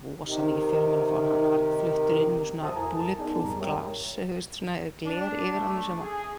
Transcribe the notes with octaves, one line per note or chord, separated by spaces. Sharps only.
C3 D#3
F#4 A4 C5 E5 A5 D#6
F2 E4 A#4 G#5 A#5
A5
B3 D#4 G#4 A#4 D5
F2 G#2 G3 C4 A#5
G4 A#4 C#5 E5 G5
D4
A3
G#4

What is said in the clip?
rosa mikið fjölmjölafár, hann var fluttur inn með svona bulletproof glass, veist, svona gler yfir honum sem að